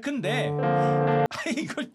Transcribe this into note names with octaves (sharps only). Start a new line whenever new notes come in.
D3
C4
F3 A#3
C4
A#3 D4